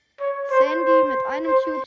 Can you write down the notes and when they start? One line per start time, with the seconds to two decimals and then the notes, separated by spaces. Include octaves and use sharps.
0.20 C#5
0.51 C5
0.83 C5
1.46 C5